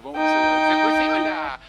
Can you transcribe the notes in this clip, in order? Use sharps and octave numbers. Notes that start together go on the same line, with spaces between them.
D#4 G5